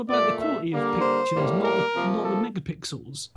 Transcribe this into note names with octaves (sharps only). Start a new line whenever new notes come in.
A#2 A3 D5
E5
D3 G3 A#3
C5
A2 G3 A#3
A#4
C3 F3 A#3
A4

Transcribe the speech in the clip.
about the quality of pictures, not the not the megapixels.